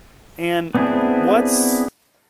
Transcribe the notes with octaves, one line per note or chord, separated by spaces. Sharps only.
B3 C4 D4 E4 G#4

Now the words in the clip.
And what's